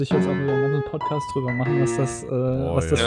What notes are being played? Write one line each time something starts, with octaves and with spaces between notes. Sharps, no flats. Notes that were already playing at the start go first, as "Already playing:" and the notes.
F#2
G#4
B5
B6
A#2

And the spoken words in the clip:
sich jetzt auch wieder einen ganzen Podcast drüber machen, was das, äh, was das ja,